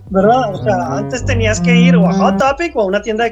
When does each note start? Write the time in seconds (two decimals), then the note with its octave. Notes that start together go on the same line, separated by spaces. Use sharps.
0.19 D3
0.59 B2
0.88 C#3
1.17 G1
1.55 F3
2.07 G3